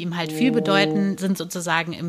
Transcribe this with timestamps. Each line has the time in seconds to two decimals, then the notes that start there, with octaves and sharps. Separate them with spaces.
0.24 D#3
0.61 D#3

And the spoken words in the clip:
ihm halt viel bedeuten, sind sozusagen im